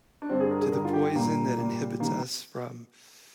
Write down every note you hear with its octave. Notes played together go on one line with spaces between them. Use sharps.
D4
G2 D3 G3 C4
G#4
A#4
G#4
G2 D3 G3 A#4
F4
G4
A#2 G3 A#3
A#2 G3
D#3 G3 A#3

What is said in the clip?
to the poison that inhibits us from